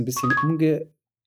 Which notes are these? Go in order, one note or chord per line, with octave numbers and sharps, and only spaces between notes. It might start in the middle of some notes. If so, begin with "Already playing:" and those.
C#6
D#6
G#6
C#6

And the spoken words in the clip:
ein bisschen umge